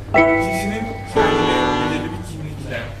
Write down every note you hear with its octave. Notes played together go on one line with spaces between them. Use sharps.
E4 B4 E5 G5 B6 C#7
B2 D4 G#4 A4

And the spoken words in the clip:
kişinin kendini belirli bir kimlikle,